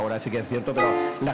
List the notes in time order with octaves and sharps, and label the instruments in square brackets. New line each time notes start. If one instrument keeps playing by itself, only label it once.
[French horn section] D3 F4 [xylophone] G#5 D#6 B6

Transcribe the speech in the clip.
hora sí que es cierto, pero la